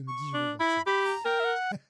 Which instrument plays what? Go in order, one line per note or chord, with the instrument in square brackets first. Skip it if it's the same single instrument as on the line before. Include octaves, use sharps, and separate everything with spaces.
[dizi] C#6
[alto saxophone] D4
[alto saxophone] E4 [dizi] B5
[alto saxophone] G4 [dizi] B5
[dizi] A#5
[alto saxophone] A#4 [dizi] G5
[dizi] E5
F#5